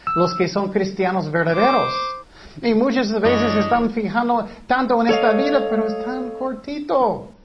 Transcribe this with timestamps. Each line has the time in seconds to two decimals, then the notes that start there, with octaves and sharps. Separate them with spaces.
0.07 E6
1.53 C5 D6
3.25 F#2 E3 G#3 C#4 D4 C#5 D#5
5.09 A4 C#5 D#5 F5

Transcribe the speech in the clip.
Los que son cristianos verdaderos. Y muchas veces están fijando tanto en esta vida, pero es tan cortito.